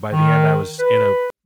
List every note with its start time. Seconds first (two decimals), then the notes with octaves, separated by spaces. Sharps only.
0.13 D#3
0.79 B4